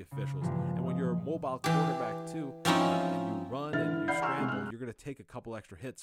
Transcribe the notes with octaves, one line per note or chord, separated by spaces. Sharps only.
C#3
G2 A#2 E3 F3 G#3
D#5
E3 G4
F3 C4 C#4 D#4 E4
D3 E3 E4 E5 F6 A6
E4
D5 F#5 B5 F6 G6 C7
G#5 A#5 C6 C#6 E6 F6
C3 G#3 F#6
F6 F#6